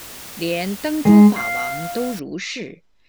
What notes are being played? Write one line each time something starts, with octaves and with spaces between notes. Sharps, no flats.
G#3
F5